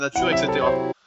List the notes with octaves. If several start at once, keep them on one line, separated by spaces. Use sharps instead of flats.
C3 F#3 C4 E4 F#5
E5
A4
C#5
C5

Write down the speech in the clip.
nature, etc.